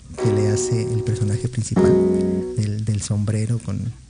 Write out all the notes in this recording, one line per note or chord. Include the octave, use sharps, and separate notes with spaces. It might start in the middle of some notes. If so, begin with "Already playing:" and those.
D#2 B2
F#2 B2 F#3 G#3